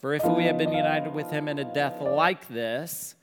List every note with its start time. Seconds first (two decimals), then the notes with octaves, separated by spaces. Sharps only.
0.19 D#5
0.23 F3 B3 D#4 F5
0.38 F5
0.45 D#5
0.66 D#5
0.74 F5
0.83 D#5
2.06 D5